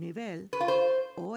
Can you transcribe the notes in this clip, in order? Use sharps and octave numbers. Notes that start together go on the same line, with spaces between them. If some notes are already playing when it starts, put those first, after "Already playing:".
B4
F4
C5